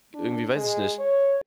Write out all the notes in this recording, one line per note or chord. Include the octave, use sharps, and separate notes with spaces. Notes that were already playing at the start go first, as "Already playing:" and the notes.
D4
G#3
C#5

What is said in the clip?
irgendwie, weiß ich nicht,